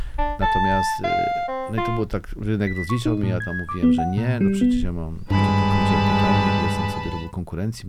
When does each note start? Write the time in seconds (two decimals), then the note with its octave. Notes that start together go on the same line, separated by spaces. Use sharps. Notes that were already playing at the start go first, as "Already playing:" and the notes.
0.18 D4
0.42 A5
1.04 F5
1.48 C4
1.78 F4
2.67 B6
2.90 C#6
3.05 D#4
3.23 A2
3.40 G#6
3.69 D6
3.83 B3
3.98 F#5
4.17 A#2
4.41 G3
4.61 B3
5.31 G#1 G2 G3 G#3 B4 A5 B5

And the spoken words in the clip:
Natomiast, y, no i to było tak, rynek rozliczał mnie, ja tam mówiłem, że nie, no przecież ja mam takie pokrycie w detalu, nie będę sam sobie robił konkurencji.